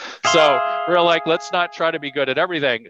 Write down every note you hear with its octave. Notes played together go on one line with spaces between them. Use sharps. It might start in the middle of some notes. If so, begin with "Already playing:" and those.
G#4 E5 F5 C6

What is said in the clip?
So we're like, let's not try to be good at everything.